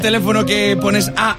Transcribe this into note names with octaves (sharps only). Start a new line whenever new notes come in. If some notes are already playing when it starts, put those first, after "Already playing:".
Already playing: C3
C4
D#5
C4 C#5
C5
C3
D#5
C3
F5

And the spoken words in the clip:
teléfono que pones A,